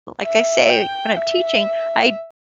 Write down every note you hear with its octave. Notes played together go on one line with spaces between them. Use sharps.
E5
G5
E5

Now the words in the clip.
like I say, when I'm teaching, I